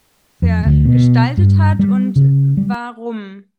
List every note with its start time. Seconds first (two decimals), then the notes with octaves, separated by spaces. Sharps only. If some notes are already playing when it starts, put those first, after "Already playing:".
0.42 F2
0.65 D2
0.85 B2
1.37 G2
1.79 G3
2.16 C#3
2.57 G3